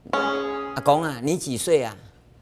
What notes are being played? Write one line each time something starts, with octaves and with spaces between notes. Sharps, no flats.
C#4 G#4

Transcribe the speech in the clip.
：“阿公啊，你几岁啊？”